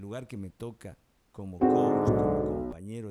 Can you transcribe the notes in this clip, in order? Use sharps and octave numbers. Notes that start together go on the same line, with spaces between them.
G#2 D3 C4 F#4
B1